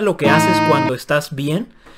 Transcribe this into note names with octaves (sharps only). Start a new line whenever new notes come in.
A2 E3 A3 D#4 E4